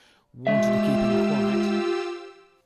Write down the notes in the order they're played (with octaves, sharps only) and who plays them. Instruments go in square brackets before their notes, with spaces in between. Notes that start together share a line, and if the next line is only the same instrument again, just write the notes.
[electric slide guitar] G#3 E5 [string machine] F4 G4 E6